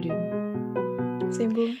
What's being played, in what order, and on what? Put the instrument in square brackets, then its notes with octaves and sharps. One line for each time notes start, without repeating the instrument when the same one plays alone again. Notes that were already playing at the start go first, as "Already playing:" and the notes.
Already playing: [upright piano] B2
G#3 D#5
G#3
B2
F#3 B4
B2
F#3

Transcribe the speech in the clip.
lune. C'est beau.